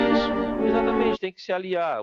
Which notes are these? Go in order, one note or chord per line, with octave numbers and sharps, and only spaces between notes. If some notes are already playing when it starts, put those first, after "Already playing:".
Already playing: A#3 D4 G4 A#4 D5
A3 C#4 F#4 A4